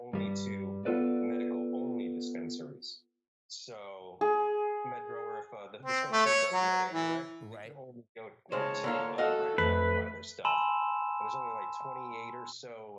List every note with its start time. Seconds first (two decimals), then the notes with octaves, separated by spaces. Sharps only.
0.13 G2 G3
0.85 B3 F4 A4 B4 D5
4.21 G#4
5.85 C4
6.12 A3
6.26 C#5
6.53 F#3
6.92 E3
8.52 C#3 G#3 C5 C#5 A5
8.84 D3 A#3 F4
9.18 F#4 A4 D#5 F5 F#5
9.58 F2 A3 B4
10.45 G#5 A5 B5 C6 E6 E7